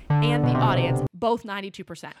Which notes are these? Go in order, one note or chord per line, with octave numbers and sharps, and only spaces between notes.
D3
B2
C3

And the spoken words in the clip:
and the audience, both 92%.